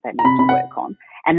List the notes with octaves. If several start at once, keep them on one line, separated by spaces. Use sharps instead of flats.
A#5
C3 B5
C3 B5
F#5